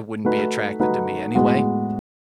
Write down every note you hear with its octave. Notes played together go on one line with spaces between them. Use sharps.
A3 D#4 F#4 B4
A3 D#4 F#4 B4
A2 G#3 B3 F#4